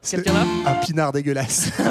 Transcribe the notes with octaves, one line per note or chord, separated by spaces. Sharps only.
F3 A3 D4 F4
F5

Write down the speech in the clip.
Quelqu'un là Un pinard dégueulasse.